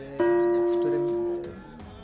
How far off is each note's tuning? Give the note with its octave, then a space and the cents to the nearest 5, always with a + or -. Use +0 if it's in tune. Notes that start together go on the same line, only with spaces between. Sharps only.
F4 +0 D5 +0